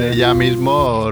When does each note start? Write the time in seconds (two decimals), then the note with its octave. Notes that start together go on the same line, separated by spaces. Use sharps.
0.17 F4